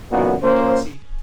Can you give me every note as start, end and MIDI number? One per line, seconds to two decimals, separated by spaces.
0.11 0.35 33
0.11 0.35 42
0.11 0.35 46
0.11 0.35 59
0.11 0.35 63
0.11 0.35 66
0.42 0.79 58
0.42 0.79 61
0.42 0.79 65
0.42 0.79 72